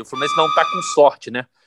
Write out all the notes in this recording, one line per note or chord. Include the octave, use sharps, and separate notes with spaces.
D6 D#6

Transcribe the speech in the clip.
o Fluminense não está com sorte, né?